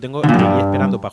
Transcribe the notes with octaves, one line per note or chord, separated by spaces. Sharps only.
D3
A#2
F#2
G2